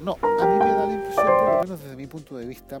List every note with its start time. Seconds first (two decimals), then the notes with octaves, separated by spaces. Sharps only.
0.23 A#4 A#5
0.41 G4 G5
0.60 G4 G5
1.17 D5 D6
1.27 C5 C6
1.47 E5